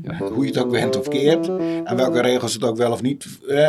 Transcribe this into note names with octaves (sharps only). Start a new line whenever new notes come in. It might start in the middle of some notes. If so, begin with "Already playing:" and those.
G2
A2
B2
C3
D3
E3
F#3
E3
F#3
E3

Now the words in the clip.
Hoe je het ook went of keert. Aan welke regels het ook wel of niet